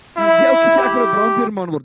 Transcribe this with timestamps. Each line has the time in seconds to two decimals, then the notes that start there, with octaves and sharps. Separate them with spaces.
0.17 E4
0.78 G4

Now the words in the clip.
die ouetjie sê ek wil 'n brandweerman word.